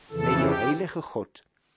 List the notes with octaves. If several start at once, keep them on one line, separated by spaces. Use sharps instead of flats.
F2 C#3 E3 A4
G4